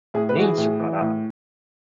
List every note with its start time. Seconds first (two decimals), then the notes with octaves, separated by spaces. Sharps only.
0.14 A2 G#4
0.29 B4
0.36 E3 F#4
0.43 G#4
0.58 A2
0.79 E3
1.01 A2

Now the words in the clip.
年初から、